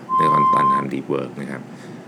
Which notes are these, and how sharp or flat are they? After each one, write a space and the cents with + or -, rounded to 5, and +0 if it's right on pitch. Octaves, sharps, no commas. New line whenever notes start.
C6 -5